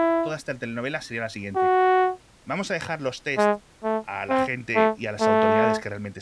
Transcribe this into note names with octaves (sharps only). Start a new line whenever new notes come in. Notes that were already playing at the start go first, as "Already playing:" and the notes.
Already playing: E4
F#4
G#3
A3
C4
A3
A3